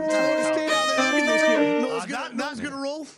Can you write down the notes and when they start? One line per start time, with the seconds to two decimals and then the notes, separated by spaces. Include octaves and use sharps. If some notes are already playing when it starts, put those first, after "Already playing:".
Already playing: D#4
0.10 C5
0.68 D#5
0.98 C4 D5
1.12 D4
1.27 D#4
1.42 D#4
1.57 D4 A#4